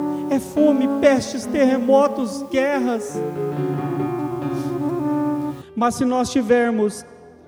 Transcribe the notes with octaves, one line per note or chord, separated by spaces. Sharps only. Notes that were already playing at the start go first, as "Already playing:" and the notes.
Already playing: D3 F#3 D4
A3 C#4
G#3 B3
B3
A3
A3
C#4
F4
F#4
G#4
D3
F3 A4
D3 G#4
D3
C#3 F#4
C#3
B2 D4
F4
B2 D4
F4
D4
F4
C#3 D4
F4
D4
F4
D4
F4
D4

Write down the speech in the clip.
É fome, pestes, terremotos, guerras. Mas se nós tivermos